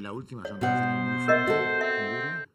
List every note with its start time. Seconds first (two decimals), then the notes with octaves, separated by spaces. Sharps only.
0.45 C#5
0.61 B2 C5 F#5
1.28 A#4 C5 D#5 E5
1.47 F#4 A4
1.81 C4 E5